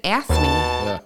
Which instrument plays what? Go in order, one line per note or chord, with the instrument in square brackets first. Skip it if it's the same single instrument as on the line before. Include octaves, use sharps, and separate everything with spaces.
[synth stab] D#2 [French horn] B2 [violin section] A5 A6